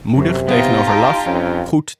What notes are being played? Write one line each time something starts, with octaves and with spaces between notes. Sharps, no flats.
F#2 C3
B3 D#4 F4 G4
A5 A#5 C6
F2 C#4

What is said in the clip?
moedig tegenover laf, goed